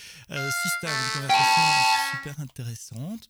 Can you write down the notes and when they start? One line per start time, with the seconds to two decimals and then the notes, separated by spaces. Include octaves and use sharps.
0.36 F5
0.86 A3
1.30 C#4 G5 A5